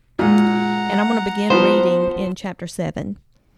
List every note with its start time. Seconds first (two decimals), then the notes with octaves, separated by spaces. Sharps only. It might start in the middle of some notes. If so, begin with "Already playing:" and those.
0.19 A#2 G#3 F4 F#5 A#5
1.50 F3 B3 C5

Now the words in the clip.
And I'm going to begin reading in chapter 7.